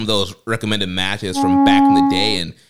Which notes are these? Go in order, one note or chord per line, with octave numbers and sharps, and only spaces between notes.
C#4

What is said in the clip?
of those recommended matches from back in the day, and